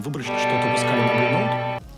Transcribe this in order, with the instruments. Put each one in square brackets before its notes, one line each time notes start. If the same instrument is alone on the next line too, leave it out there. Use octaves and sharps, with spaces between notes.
[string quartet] B2 G3 A4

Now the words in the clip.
выборочно что-то выпускали на Blue Note,